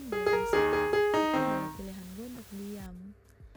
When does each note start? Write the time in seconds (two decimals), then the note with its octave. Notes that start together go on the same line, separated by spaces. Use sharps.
0.12 G#4
0.26 G#4
0.33 A#4
0.53 D#2 D#3 G#4
0.73 G#4
0.93 G#4
1.14 D#4
1.33 D#3 C4